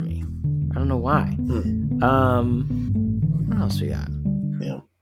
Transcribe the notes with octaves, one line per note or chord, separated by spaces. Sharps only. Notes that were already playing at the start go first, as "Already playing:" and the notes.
Already playing: E3
E2
E1
D3
E1
E2
E1
D3 G3
E1
B3
E2
A1 A3
D3
B3
A1
G2 D4
A1
D3
A1 B3
G2
A3
A1
D3 E3
A1
G3
G2
D3
D2
D2
D3 G3
D3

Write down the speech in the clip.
me. I don't know why. Hmm. Um, what else we got? yeah.